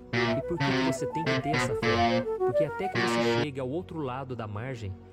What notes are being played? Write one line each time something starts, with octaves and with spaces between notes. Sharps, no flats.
A#2 F#4
E5
B4
A5
C#3
C3 F#4
E5
B4
A5
C3 A4
F5
B2 C5
A4
A#2 A4
F5
C5
A4
F#4
D5
A#4
F#5
A#2 F#4
D5
A#4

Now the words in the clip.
E por que, que você tem que ter essa fé? Porque até que você chegue ao outro lado da margem,